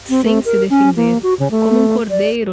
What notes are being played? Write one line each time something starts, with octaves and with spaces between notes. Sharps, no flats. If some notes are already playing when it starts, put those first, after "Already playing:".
C4
A3
A#4
C#4
A#3
F#4
C#3
A3
D5